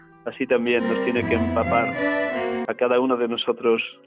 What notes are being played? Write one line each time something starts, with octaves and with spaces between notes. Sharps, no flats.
G3 C4 A#4
F2 G#2 B3 E4
G#2 C3 F3 F5
D4 B4 D5 E5
A#3 C4 F#4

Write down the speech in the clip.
así también nos tiene que empapar a cada uno de nosotros